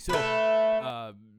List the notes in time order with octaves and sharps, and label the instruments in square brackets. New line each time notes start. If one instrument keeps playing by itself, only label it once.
[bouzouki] A3 B4